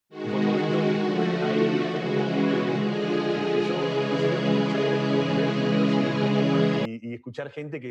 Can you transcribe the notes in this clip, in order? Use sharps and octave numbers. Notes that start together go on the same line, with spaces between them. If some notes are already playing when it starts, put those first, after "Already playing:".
D#3 G#3 F#4
D3 F3 A3
C#3 E3 G#3 F#4
D3 F3 G#3 G#4
C#3 E3 G#3
G#4